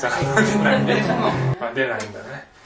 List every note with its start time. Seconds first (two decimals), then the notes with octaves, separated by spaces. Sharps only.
0.22 C#3
0.50 G#3
0.78 C#3
1.05 F3
1.34 C3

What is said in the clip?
残念。出ないね。まあ、出ないんだね。